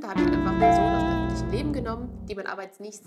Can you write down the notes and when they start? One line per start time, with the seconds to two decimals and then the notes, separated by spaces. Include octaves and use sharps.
0.16 F1 B1 F#3 D4 E4 F4
0.60 A4 F5 G5